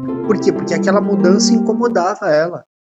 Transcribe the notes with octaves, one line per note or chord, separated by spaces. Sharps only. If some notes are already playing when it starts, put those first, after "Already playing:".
Already playing: C3 C4
F4 A4
E4 G4
G4
G3 F4 A4
F4 A4
G3 F4
G4
C5
A#3 G4 A#4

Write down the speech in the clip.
Por quê? Porque aquela mudança incomodava ela.